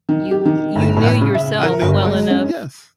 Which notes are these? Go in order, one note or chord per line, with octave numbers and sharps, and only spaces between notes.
D#3
G4
D#3
G1
A2
C#3
E5
A#4
G1
G#3
C#4